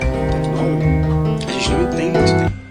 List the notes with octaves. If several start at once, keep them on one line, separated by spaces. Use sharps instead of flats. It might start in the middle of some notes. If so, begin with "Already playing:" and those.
Already playing: C3
D#3
D#3
D#3
D#3
D#3
A3
G3
B3
E3
E3 F#4 A4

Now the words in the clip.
tecnólogo, gente não tem muito tempo.